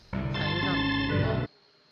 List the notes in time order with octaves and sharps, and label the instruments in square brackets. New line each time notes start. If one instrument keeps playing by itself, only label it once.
[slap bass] C2 A2 D3
[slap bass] G1 [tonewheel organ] A5 C6 A6
[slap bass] G#1 C#4
[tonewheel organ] G2 D3 B4 [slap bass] B2 F3
[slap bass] B1 [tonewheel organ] A3